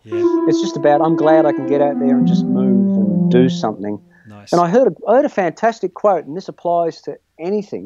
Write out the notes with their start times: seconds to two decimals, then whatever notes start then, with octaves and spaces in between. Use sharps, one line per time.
0.12 F4
0.24 E4
0.37 E4
1.22 E4
1.58 C4
1.94 B3
2.21 F3
2.30 G3
3.04 F3